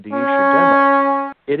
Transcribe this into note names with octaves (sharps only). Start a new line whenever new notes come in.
C#4